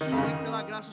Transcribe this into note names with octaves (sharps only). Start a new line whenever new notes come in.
D#3
C3
F2
C#3
D#3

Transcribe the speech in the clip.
somente pela graça